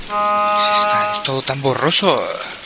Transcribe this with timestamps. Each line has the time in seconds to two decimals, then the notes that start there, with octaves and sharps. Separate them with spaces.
0.11 G#3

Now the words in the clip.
Es, está- es todo tan borroso.